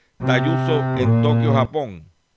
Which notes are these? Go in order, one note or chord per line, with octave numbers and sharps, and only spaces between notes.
C3
A#2